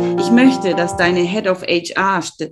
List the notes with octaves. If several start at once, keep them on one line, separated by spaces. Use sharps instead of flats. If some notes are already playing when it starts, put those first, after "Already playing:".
Already playing: A#2 F3
G3
G3
G3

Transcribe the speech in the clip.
ich möchte, dass deine Head of HR